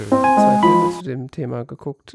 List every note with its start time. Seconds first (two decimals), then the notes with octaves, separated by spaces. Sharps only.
0.12 C4
0.24 G#5
0.37 G#3
0.63 F3 B5